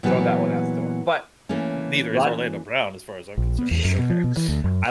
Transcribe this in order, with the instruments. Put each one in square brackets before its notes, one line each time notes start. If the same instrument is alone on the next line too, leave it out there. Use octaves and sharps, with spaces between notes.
[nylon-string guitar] A#2 E3 F#3 B3 G4 B4
E3 A3 A#3 C#4
[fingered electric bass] A#1
B3
E2
F#2
B2
F3
B2
E3
D2
F#2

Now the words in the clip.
throw that one out the door. But neither is Orlando Brown, as far as I'm concerned. okay, I,